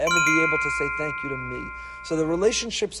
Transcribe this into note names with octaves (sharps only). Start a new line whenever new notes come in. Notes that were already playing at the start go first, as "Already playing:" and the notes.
C6 F6 D7
D#7
C7 D7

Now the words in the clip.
ever be able to say thank you to me. So the relationships